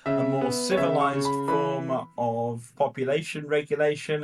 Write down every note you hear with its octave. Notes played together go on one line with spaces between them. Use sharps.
C#3 E5
B3
C#5
C#3 E5
C#6
C#3
B5
E3 B5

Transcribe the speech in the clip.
a more civilized form of population regulation.